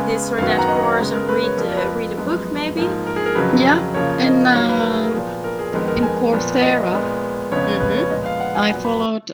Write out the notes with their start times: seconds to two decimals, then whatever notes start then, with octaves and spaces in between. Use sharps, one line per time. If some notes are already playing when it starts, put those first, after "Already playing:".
Already playing: C#3 G#3 B3 G#5
0.38 F#2 D#3 F#3 B3 F5
0.49 F#5
0.59 A#5
0.68 D#5
0.83 C#5
0.98 C#3 G#3 B3
1.14 A#4
1.28 B4
1.43 C#5
1.57 F2 F3 A#3 A#4
1.68 A#4
1.77 B4
1.88 B4
2.17 F#2 F3 G#3 B3
2.77 G#2 F3 A#3
3.06 A#4
3.16 G#4
3.26 A#4
3.35 F2 C#3 F#3 B4
3.94 C#3 F3 A#3 C#5
4.25 D#5
4.54 G#2 F#3 A#3 C#5
4.69 B4
4.81 A#4
4.92 G#4
5.03 A#4
5.14 A#2 F3 B3
5.44 A#4
5.59 G#4
5.73 F2 D#3 G#3 B3 A#4
5.88 A#4
6.03 G#5
6.33 A#2 F3 B3
6.62 D#5
6.92 A#2 G#3 B3
7.52 F2 C#3 G#3 B3 C#5
7.80 B4
7.96 C#5
8.10 A#2 F3 G#3 B3 D#5
8.26 F5
8.40 F#5
8.55 G#5
8.69 A#2 F#3 B3 F#5
8.85 B5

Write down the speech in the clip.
this or that course or read uh, read a book maybe? Yeah in um, in coursera. Mm-hmm. I followed